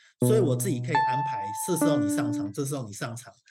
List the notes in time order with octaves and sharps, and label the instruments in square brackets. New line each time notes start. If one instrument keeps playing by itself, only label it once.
[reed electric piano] B2
A5
D4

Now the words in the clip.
所以我自己可以安排，这时候你上场，这时候你上场，